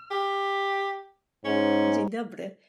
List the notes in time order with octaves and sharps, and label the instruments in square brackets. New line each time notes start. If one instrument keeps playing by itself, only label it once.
[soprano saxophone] G4
[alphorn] G#2 [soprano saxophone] C#4